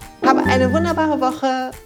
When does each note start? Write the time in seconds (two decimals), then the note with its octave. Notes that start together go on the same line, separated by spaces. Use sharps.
0.22 C4 D#4 F4 G#4
0.45 F#2 G3 A5 A6
0.97 D#4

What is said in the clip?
Hab eine wunderbare Woche.